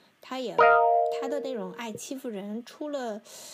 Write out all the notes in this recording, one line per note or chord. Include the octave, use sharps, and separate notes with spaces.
A#4 D#5 F5